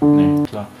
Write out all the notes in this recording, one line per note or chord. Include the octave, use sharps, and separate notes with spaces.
D3